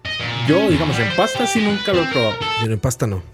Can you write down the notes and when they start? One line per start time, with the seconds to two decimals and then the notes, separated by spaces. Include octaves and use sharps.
0.06 D#5
0.20 A#2
0.47 C#4
0.70 E2
0.93 G3
1.10 C5
1.35 G4
1.57 G#3
1.70 B4
1.93 C4
2.11 A#4
2.42 A4